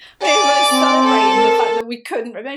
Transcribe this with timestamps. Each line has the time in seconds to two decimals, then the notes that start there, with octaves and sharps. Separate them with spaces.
0.22 D5 G#5 D6
0.70 C4
1.04 A4
1.34 A#4